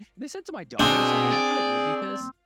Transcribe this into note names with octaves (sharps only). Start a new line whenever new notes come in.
B2 C4 D4 G#4
D5